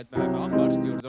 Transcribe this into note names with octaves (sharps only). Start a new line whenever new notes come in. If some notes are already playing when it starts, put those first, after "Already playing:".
C2 C3 F#3
C3 E3 G#3 C4 D#4